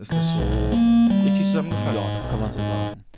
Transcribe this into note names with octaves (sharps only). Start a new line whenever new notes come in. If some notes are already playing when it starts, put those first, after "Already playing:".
E3
B1
A#3
G3
G#2
B1
G#2